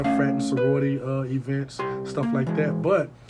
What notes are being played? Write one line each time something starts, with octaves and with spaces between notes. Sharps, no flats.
A3 C#4 F5
B4
C2 G4 C6
A#3
E3 G#3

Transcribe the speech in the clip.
of frat and sorority uh, events, stuff like that. But